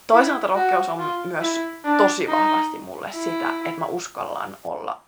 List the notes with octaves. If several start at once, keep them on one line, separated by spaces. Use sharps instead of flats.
E4
F#4
F4
E4
D4
D#4
E4